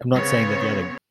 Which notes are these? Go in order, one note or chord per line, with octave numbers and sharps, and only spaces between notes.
C#3 B3 C4 C#5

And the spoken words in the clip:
I'm not saying that the other